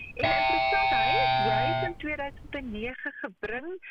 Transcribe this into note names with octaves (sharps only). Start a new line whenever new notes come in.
E5 G5